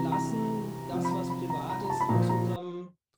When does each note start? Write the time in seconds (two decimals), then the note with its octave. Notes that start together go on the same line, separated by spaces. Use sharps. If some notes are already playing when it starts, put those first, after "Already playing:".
Already playing: C3 E3 A#5
0.12 A#5
0.91 C3 F3
1.05 B5
1.11 A#5
1.30 B5
1.50 A#5
1.69 A#5
1.85 A#5
1.90 A5
2.01 B5
2.09 A#2 F3 A#5
2.29 A#5